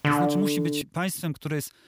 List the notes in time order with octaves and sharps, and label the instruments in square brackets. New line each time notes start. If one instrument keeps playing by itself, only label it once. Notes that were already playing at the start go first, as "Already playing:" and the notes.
[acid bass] D3